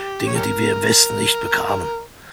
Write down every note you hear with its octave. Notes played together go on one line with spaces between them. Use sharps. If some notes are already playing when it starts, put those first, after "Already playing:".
Already playing: G4
C#5
C#4 G4 A#4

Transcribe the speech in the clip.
Dinge, die wir im Westen nicht bekamen.